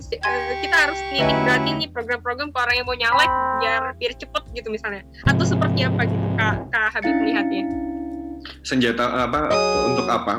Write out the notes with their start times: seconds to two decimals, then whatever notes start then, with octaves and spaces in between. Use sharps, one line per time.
0.23 G4 G#5 C6 C#6 G#6
1.18 D2 F#3 C#4 E4 B4 D#5 G#5
3.12 C4 B5
5.26 G#2 C3 F3
7.02 C#4 D4 E4 F5 A6 C#7
9.50 F#3 G#4 D#5 D#6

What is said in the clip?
Uh, kita harus nitik berarti nih program-program ke orang yang mau nyalek biar biar cepet gitu misalnya. Atau seperti apa gitu kak kak Habib melihatnya? Senjata apa untuk apa?